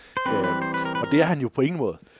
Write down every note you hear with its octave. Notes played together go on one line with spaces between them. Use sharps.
C5
E3 G3 C4 B4
B4
C5
B4
A#4
B4
A#4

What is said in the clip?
Øhm, og det er han jo på ingen måde